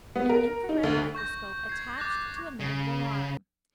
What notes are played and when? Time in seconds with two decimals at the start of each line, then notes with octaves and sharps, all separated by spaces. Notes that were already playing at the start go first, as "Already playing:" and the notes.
0.16 B3
0.29 A#4
0.69 D#4
0.83 D2
1.15 C#6 G6 A#6
1.69 G#6 C7
1.98 D6 F#6 A6 A#6
2.60 C#3